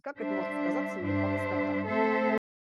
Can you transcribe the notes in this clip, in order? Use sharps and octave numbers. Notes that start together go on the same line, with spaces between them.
G3 D4 C5 E5
G2 G3 D4 C5 E5
A3 C4 A4 C5 E5